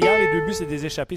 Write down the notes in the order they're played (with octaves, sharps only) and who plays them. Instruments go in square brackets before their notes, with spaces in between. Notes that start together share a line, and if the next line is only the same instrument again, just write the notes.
[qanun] A4